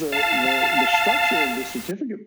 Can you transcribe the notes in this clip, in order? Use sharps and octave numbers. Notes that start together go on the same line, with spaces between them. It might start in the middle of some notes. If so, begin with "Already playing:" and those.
F5 A5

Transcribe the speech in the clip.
the, the the structure of the certificate